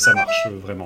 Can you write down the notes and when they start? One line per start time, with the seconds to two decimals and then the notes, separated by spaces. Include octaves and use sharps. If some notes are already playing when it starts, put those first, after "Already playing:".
0.04 F#6
0.15 G5
0.27 E5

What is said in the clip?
ça marche vraiment